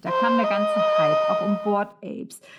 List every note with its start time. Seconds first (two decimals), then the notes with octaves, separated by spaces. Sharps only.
0.09 C5
0.44 D#5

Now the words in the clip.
Da kam der ganze Hype, auch um Board Apes.